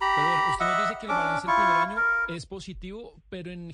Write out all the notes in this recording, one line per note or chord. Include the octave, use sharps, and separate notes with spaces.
G4 A#5 B5
D#5 E5 F#5
C#4 D4 D6
E4 F4 C#6
A#4